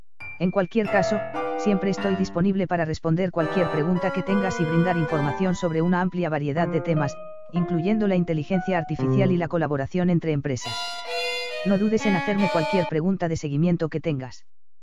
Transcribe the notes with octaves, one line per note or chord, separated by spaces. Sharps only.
D7
E1 E5 F5 E7
D#4 B4 F5 G5 D6
G2 F7
D3 E3 D#4 G4 D5 E6
C#4 B5
A#3 B4 C6
D#2 G3 G5 A5 C6 D6
B5
F3
D#5
F4
F#5
C3
F5 B5
B4 F5
D#5
C#4
D4 D#5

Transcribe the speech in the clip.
En cualquier caso, siempre estoy disponible para responder cualquier pregunta que tengas y brindar información sobre una amplia variedad de temas, incluyendo la inteligencia artificial y la colaboración entre empresas. No dudes en hacerme cualquier pregunta de seguimiento que tengas.